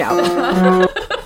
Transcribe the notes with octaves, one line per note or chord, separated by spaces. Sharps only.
F3
F#3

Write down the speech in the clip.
out.